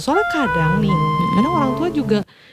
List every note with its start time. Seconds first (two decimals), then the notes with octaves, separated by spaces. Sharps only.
0.14 F5
0.45 C#2 D#3 B4
0.90 C6
1.48 C#3 A3